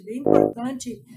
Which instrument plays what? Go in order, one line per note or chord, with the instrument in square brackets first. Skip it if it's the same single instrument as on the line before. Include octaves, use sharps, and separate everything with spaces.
[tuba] G#1